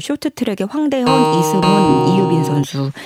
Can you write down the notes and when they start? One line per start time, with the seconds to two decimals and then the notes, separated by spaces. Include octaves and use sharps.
1.07 D#3
1.63 D#3 F3
1.86 C3 C#4 F#4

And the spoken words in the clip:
쇼트트랙의 황대헌, 이승훈, 이유빈 선수